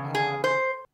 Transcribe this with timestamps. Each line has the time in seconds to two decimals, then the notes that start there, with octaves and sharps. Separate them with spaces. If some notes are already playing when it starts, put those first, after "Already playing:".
Already playing: E2 C#3
0.15 G#4
0.44 C5